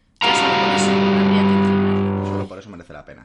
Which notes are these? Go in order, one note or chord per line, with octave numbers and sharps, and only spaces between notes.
G2 G3 F#4 A4 F5 A#5